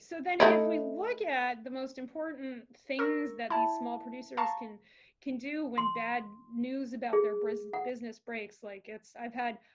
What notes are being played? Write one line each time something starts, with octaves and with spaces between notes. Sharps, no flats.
A3 D#4 E4
A#4 C#6 E6 A#6
E4 A5
F5 A5 A#5 C#6
C6
G#4
F#5